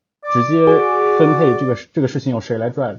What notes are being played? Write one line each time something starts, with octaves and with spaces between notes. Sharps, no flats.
D5 D6
F#4 G#4 D5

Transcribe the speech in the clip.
直接。分配这个这个事情由谁来 drive？